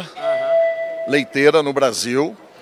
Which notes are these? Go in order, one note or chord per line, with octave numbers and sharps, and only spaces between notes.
F#5
E5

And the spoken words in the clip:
uhum. leiteira no Brasil